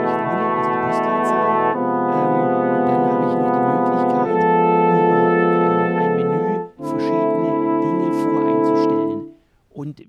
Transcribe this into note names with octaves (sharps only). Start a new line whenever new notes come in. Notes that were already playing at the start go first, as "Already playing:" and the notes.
Already playing: E2 B2 A3
C3 F3 G#3 B3
F3 G#3 B3 F4 A4
D3 A3 C4 E4